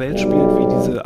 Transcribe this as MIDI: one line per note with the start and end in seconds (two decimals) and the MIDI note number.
0.10 0.91 35
0.10 0.91 55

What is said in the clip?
Welt spielt wie diese